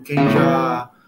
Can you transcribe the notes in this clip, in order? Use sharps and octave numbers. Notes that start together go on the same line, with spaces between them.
C#3
A2
E3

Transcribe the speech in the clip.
quem já